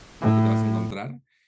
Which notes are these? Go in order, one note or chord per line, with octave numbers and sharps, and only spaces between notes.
A2